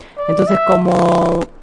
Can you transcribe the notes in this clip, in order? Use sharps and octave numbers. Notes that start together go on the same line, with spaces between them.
D5
E5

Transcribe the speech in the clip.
Entonces, como